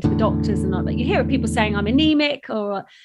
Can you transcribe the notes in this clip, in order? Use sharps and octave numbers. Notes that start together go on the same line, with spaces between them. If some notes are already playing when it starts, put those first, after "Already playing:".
E2 A2 D3